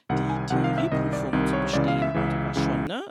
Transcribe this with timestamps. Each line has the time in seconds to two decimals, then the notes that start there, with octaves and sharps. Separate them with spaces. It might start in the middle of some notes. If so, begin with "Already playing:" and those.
0.09 C2 C3 D#3 F#5
0.30 G#5
0.50 C2 C3 D#3 F#5
0.64 F5
0.78 E5
0.92 C2 C3 D#3 D#5
1.13 D5
1.33 C2 C3 D#3
1.53 C#5
1.73 C#2 C#3 E3 D5
1.88 F5
2.02 E5
2.14 C#2 C#3 E3
2.56 C#2 C#3 E3